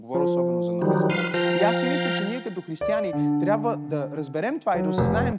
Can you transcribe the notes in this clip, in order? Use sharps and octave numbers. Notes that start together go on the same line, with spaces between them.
F3
D#3 F#3 G3
B4 F5 C6
F3 F5 G5 A#5
D5
D3
F#3
F1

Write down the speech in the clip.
Говоря особено за Новия Завет. И аз си мисля, че ние като християни трябва да разберем това и да осъзнаем,